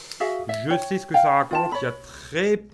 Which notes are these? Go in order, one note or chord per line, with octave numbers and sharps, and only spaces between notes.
F#4 G#4 E5 F5
E5
C#5 G5
F5 G5
F4 G5 A5
C#5 B5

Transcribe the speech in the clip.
Je sais ce que ça raconte. Il y a très